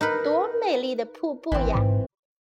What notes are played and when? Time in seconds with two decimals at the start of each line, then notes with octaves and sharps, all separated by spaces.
0.01 D#4 A#4 B4
1.52 A1 E3 C4
1.75 G#2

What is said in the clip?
多美丽的瀑布呀